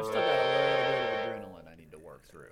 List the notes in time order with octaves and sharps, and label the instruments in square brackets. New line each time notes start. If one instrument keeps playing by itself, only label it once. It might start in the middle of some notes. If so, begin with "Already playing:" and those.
[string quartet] A4 A#4 C5 C#5 D#5 G5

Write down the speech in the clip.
I've still got a little bit of adrenaline I need to work through.